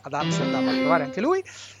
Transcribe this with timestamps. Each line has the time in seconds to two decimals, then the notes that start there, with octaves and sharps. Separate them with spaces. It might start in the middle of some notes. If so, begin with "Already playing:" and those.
0.21 E3
0.31 G3
0.42 C4